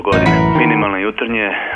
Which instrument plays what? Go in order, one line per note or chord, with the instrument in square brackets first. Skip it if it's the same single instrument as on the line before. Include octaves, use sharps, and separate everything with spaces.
[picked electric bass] A1 F#2 [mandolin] D#4
[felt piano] E3 [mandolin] F#4 A#4 B5
[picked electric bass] D#3